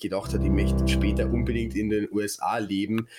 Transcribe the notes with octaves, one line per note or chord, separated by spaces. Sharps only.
C2 E3